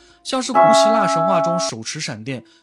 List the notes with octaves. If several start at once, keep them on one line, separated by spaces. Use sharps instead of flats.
C#4 E5 C#6